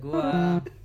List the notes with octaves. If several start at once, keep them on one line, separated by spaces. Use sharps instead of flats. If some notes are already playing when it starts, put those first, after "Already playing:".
E4
C#4
F3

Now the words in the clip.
gua.